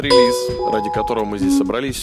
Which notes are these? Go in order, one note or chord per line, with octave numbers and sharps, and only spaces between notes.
F#4 B4
G#5
C#4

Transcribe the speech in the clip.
релиз, ради которого мы здесь собрались